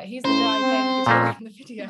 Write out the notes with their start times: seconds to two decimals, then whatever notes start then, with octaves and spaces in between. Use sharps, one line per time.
0.25 A2 C#4 C5
0.60 C4
1.06 F2 A#2 A3 A#3